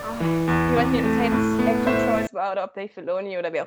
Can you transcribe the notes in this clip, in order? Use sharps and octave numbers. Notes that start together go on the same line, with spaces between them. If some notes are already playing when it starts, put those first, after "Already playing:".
Already playing: D5
E3
E2
C3
A3
A2
B3
A2 C5 E5